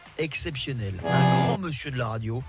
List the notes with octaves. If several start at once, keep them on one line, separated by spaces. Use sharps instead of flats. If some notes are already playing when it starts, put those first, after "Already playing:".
E2 C3 F3 G#4 D5